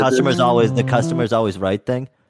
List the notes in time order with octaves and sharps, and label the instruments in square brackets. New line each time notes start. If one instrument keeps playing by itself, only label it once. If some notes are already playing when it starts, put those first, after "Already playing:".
[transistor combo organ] F3
C3
E3